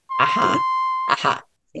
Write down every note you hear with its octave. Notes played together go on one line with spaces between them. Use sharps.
C6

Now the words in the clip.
Ajá. Ajá.